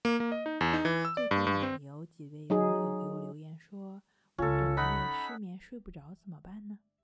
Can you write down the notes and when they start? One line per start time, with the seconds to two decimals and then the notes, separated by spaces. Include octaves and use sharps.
0.05 A#3
0.20 A#3
0.32 D#5
0.46 D#4
0.61 E2
0.73 D#4
0.85 E3
1.05 E6
1.17 D5
1.31 G2
1.47 G2
1.62 C4
2.50 F#3 D#4 G#4
4.38 C#2 C#4 F4 A4
4.77 D#4 F#5 B5 B6